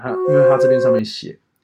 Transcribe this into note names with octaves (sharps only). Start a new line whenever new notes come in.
F#4
C5
F#4
C5
F#4